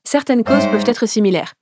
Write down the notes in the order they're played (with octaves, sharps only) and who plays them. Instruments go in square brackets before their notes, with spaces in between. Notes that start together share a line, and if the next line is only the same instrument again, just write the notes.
[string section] G#2 [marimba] G3 C#5 E5 [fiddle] C5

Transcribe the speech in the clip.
Certaines causes peuvent être similaires.